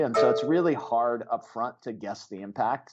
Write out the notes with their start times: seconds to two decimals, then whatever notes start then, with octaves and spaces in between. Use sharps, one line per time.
0.14 A4 D5 E5 G5 A5 E6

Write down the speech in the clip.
And so it's really hard up front to guess the impact.